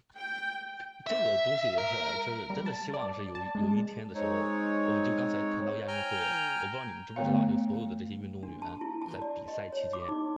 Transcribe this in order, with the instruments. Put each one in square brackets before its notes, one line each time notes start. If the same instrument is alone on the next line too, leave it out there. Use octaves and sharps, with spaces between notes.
[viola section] G5
[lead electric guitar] E5
A#4
[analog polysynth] G3
A5
D5
A5
G#3
[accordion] G#3 C4 D#4 C#5
[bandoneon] G5 G#5 A#5 F6 G6
[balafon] D3 A3 B3 C#5 F5
[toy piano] D4
A5
E4
A5
D5
D#5
C#5
D6
D#4